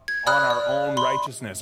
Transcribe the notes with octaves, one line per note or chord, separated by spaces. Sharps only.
G#6
D5 B5 D#6 F6 F#6
D5
B5 C6